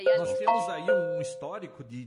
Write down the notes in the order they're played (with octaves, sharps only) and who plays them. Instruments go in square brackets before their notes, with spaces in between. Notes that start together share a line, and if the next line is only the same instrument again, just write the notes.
[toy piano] C5
F5 A#5 C#6
C5